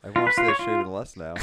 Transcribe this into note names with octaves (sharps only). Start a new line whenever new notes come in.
F4
B4
F4
C#5
F4